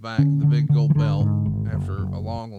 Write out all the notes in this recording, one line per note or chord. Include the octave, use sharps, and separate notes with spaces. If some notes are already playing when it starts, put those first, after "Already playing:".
D3 C#4
D3
D3
E3
G#1 D3
G#2
G#1
F#1
F#1